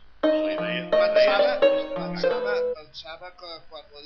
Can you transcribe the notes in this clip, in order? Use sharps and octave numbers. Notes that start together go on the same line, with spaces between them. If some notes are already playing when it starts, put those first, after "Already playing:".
D#4 D#5
F3
A3 D#5
D#5
C4
D5
D#4 C#5
F3
C5
A3 B4